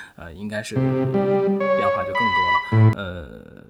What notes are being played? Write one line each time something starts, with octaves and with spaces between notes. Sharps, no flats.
C3
G3
C#5
B5
A2